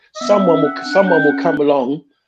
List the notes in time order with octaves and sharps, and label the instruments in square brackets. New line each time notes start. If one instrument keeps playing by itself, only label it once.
[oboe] D#5
[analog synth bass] B3 [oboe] E5
[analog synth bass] C#4
[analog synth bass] C4 [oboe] F#5
[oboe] F#5
[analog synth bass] D4
[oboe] F#5
[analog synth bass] D4
[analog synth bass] C#4 [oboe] G5
[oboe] F#5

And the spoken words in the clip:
Someone will someone will come along